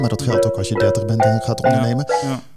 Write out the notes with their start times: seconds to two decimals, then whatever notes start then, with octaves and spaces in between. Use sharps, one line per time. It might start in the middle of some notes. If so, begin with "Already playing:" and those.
Already playing: F4 A4 D5 F5
0.30 F4 A#4 C#5
0.75 F4 A#4 C#5
1.20 C5 E5 G5
1.64 C5 E5 G5
2.09 B4 D5 F5 G#5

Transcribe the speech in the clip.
Maar dat geldt ook als je 30 bent en gaat ondernemen. Ja, ja.